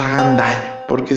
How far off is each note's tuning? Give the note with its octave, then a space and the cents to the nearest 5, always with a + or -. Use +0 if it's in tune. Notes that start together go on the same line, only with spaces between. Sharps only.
C4 -20